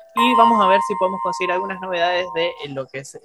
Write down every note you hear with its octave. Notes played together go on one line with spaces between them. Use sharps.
A#5 C6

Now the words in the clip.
Y vamos a ver si podemos conseguir algunas novedades de lo que es,